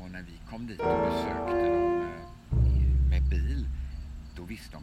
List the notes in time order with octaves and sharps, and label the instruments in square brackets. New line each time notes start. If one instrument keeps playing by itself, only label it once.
[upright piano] E2 A#4 [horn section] A2 G3 A3
[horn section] G3 F4
[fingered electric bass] C2 A#2 D3 F#3